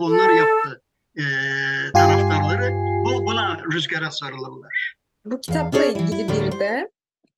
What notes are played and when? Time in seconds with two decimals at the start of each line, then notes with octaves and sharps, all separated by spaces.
0.08 A4
1.94 G2 F4 G4 G#5 C7
5.48 E2 F5
5.72 C#4 D4 G#4 A4 C#5 D5
5.95 E3 E4
6.12 E4
6.28 D2 A2 D3 G3 A#3 D5
6.51 C5